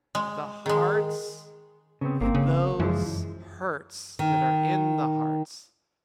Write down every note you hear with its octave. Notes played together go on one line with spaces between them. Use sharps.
G#3
D#3 G#3 G#4
C#3 B3 C4
G1 A#3 C4
C#3
F#2 E3 F3 G#3
D#3